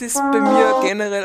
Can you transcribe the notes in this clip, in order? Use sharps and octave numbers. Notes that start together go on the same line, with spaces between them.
C#4
C4 D#4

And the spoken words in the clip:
ist bei mir generell